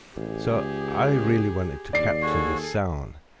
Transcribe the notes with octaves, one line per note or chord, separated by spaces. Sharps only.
A1 G4 G#4
C#2
D#2 D5 C7
F#4 G#4 A4 C#5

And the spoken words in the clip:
So I really wanted to capture this sound.